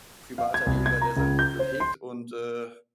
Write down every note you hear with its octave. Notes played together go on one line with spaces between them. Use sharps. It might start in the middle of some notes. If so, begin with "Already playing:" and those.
F5
G#6
C2
G#6
A#5
C#2
G6
C5
C6